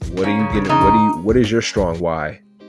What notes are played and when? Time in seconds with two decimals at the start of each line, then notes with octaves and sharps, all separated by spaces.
0.24 A#3 C#4
0.39 C#3
0.55 C#3
0.69 C#3 D#4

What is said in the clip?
What are you getting? What do you? What is your strong why?